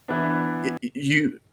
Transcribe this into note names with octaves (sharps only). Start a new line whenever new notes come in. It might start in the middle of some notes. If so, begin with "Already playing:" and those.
E3 B3 D4